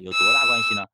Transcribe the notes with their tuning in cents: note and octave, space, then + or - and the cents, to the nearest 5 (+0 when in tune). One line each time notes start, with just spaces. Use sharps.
E6 -10